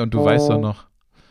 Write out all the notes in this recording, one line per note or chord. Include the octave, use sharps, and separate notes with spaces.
D3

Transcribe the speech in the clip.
Und du weißt doch noch,